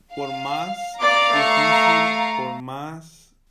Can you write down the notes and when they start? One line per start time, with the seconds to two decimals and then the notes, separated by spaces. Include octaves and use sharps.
0.12 F5
0.99 D5 F5 A#5 D6
1.32 A3 C#6